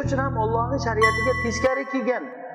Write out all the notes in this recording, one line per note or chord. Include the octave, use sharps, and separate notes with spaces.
E1 B2 E3
C#6 B6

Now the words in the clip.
uchun ham ollohni shariatiga teskari kelgan